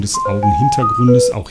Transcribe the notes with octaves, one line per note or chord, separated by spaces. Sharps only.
C6
C5
G#5
G#5
D#6
B4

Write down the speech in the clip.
des Augenhintergrundes. Auch